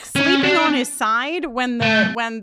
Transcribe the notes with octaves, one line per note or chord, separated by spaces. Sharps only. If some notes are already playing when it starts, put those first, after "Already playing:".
C#4
D4
A3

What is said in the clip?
sleeping on his side when the when